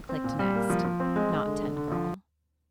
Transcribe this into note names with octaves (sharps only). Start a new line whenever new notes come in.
C4
A#2
G3
A#3
F3
F3
C4
G#3
G#3
D3
D3
D3
F3